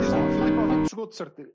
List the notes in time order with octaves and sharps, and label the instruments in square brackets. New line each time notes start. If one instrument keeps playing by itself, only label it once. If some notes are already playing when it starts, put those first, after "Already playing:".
Already playing: [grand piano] G2 B3 C#4
D#3
D#3
D#3